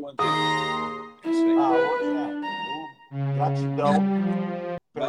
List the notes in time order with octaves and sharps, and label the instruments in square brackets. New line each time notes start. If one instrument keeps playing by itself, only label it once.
[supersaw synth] D#2 C6 [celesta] G#4 [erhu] A#5 [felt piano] D#6
[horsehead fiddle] E4
B4
D4
A#5
[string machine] C#3
G3
F3